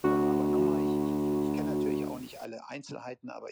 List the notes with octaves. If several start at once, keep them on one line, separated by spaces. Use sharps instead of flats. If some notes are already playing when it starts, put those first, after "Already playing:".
D2 F#4